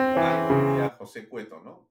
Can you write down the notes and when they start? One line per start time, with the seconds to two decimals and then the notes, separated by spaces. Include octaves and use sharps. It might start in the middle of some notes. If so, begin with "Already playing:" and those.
Already playing: C4
0.17 E3
0.50 C#3